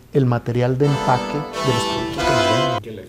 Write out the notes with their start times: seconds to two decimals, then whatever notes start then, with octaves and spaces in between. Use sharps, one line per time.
0.84 G3 A#3 B3 D4 E4 A4
1.53 E3 G3 A3
2.18 B3 C4 E4 F4 B4 C5